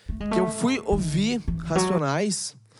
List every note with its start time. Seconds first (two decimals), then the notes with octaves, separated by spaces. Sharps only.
0.09 A3
0.20 G#3
0.31 A3
0.92 D#3
1.48 E3
1.75 F#3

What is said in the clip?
Que eu fui ouvir Racionais